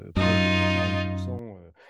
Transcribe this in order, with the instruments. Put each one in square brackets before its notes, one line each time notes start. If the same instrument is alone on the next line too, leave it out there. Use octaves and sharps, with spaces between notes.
[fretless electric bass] F#2 [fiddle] D#4 F4